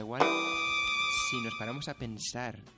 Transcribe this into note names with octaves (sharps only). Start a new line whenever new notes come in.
E3 G3 D6 D#6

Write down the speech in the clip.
igual, si nos paramos a pensar